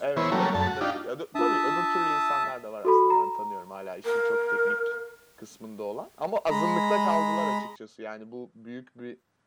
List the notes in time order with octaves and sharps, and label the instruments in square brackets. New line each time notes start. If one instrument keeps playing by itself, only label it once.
[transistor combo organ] E3 B3 E4 C5 C#5
F#3 G3 A3 A#3 C#4
F#2 A3 A5
F#4
D4 D#4 F4 G4
[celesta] D4 F4 [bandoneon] E5 A5 D#6
[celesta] F#4 A4 B5
A#5
[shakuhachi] A#4
[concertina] G#3 A#5 B5